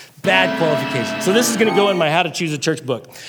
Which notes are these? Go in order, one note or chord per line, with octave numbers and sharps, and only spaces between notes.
C#3 G3 A3 C4 A4 E5
F#3 D4
E4 D5 G#5
F3 G3 B3 D#5 E5 A5 C#7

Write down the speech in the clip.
bad qualification. So, this is going to go in my How to Choose a Church book.